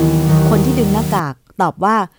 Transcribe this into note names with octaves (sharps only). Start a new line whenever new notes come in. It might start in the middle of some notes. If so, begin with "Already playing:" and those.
Already playing: D#2 D#3 E3 F#3 B3
D#2 D#3 F#3 B3